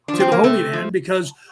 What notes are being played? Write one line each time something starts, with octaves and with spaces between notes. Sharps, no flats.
D4
F3
C4
A#3
C3 A3
F3